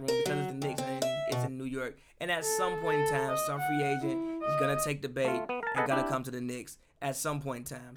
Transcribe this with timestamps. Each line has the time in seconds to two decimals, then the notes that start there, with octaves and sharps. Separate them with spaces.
0.08 A#4
0.26 F#3
0.62 F2
0.78 C4
1.02 E5
1.32 B2
2.43 A4
2.84 A4
3.28 D#5
3.58 F#5
4.01 E4
4.42 D#5
5.25 A3 F4
5.49 B3
5.63 A#4 A5
5.76 G#4 A4 B4 D#5 F#5 A5
5.91 D4 E4 G4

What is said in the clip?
room because it's the Knicks and it's in New York. And at some point in time, some free agent is gonna take the bait and gonna come to the Knicks at some point in time.